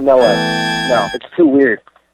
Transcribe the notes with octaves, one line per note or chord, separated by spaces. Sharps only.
E3 A3 B3 G5 A5 G#6